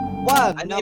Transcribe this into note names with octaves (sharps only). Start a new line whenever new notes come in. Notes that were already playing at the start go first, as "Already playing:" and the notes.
Already playing: G1 F#2 C#3 G5
F#5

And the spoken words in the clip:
1 Ano naman.